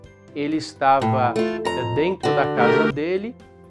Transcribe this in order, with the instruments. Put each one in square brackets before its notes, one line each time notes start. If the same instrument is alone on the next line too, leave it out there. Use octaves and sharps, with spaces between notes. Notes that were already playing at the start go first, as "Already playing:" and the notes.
[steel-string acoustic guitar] A2
A3 F4
F2 A#5
D3 F#4
[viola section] A3 G4 A#4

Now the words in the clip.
ele estava é, dentro da casa dele